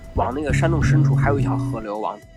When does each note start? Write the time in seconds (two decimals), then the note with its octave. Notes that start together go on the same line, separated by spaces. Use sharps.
0.16 F#2
0.49 C#2 G#2
0.81 A#2 C#3
1.24 A2 E4
1.39 B2 C#4